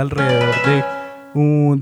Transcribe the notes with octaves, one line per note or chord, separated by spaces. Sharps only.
C#4
D5
B4
E5
C#4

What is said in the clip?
alrededor de, un